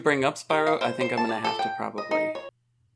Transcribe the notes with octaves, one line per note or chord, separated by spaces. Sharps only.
G4
F5
C5
C5
A5
D5
A4
G5
D#5
D#4
C#5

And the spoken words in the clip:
bring up Spyro, I think I'm gonna have to probably